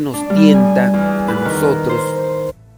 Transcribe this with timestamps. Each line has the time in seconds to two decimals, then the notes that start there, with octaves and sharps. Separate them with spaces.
0.14 D4
0.30 G3
0.54 G#5
0.94 E2
1.28 B4
1.45 D#3
1.89 C5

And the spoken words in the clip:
nos tienta a nosotros